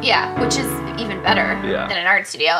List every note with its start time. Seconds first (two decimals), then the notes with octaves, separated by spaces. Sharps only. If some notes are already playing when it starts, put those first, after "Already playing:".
Already playing: G2 D3 A3
0.13 F#4 F#5
0.36 D2 C#3 E3 B3
1.27 A1 A2 G3 D4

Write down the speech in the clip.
Yeah, which is even better Yeah. than an art studio.